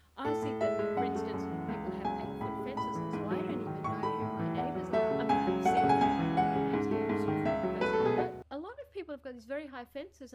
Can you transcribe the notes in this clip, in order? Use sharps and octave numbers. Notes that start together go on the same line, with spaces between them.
A2 A4
A2
G#3 E5
G#3
F#2 F#5
A3
F#2
E3
C#2
F#3
C#2 G#5
C#3
A2 B5
G#3
A2 B5
E3
G#2
F#3
G#2
D#3
A2 C#6
A3 B5
A2
E3
E2 F#5
F#3
A3 E5
C#3
C#2 G#5
F#3
A3 F#5
F#5
C#3
G#5
C#2 G#5
E3
G#3 F#5
C#3
G#2
A3
G#2
D#3
C#2 E5
F#3
A3 B4
A4
B2
G#4
F#4